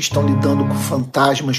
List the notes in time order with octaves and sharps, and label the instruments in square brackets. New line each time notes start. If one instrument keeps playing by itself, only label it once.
[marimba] G#2 [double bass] C#3 G#3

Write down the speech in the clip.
estão lidando com fantasmas